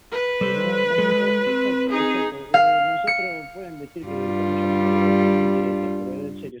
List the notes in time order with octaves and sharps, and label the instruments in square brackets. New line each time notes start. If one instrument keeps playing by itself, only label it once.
[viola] B4
[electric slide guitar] G3 A4 C5
G#3 A4
C4
[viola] D#4 G#4
[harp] F5
C#7
[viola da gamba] G2 G3 F4